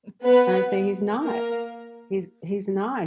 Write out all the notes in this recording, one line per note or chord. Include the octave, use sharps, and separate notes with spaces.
B3 B4
A#3 A#4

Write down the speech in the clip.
And i say he's not. He's he's not.